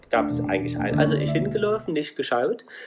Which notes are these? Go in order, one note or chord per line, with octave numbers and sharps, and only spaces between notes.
D2 D4
E1
E1
E1
D2 D4
D4
D3
C#4
D3 E4
D5
D2
E5
B2
B2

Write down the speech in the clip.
ja. eigentlich einen. Also ich hingelaufen, nicht geschaut